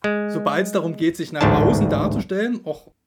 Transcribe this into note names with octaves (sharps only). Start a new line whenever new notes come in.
G#3
A1 D2 G#2 D4 A5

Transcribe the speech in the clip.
Sobald es darum geht, sich nach außen darzustellen, auch